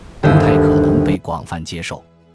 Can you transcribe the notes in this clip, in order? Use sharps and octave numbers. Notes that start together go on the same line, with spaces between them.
G1 D#2 C5 D#5 E5